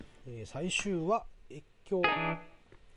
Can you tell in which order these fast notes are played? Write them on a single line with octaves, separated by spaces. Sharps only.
G#4 D#4 D4 E3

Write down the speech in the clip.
えー、最終は、越境。